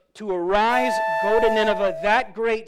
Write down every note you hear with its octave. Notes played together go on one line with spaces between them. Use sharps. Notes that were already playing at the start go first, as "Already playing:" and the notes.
E5 A5